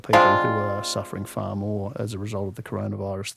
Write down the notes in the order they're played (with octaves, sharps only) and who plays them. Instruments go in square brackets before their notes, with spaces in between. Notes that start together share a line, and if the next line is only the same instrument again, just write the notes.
[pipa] G#3 C4 D4 F4